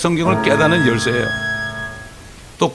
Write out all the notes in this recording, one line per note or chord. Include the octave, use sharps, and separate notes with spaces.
A2 C#3 A#4 G#6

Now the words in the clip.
성경을 깨닫는 열쇠예요. 또